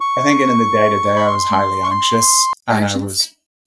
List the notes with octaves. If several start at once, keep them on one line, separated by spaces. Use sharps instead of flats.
C#6
B5
C6
C#6
C6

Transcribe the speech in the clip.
I think in the day to day, I was highly anxious and I was?